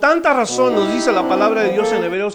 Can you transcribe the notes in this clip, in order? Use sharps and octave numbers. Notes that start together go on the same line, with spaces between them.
B2 B3
D#4 E4 G4
C4 D4 E4
F3 B3
A#3 A4